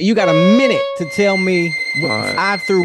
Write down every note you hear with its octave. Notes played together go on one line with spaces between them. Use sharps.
C#5
C7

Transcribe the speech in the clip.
you got a minute to tell me wh- All right. five through